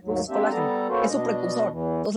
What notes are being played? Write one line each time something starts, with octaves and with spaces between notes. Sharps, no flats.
D#2 G#2 F#3
A#3 C4 D4 G4 E5
G3 B3 A4 D5 A#5
A#3 C#4 F#4 A4 B4 C5
B2 D4 D#5
E2 E3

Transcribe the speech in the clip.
produces colágeno. Es su precursor. Entonces